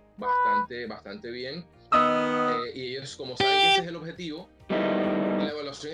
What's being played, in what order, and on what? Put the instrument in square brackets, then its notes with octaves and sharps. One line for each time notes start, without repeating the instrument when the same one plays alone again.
[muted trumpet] B4
[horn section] D#3 B3 [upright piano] D#5 D#6 E6
[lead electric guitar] G4
[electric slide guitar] G3 A3 B3 D#4 E4